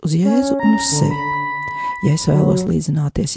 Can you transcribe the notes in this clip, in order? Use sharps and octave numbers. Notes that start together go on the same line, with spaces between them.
C#4
A#5
D3
B5
F#3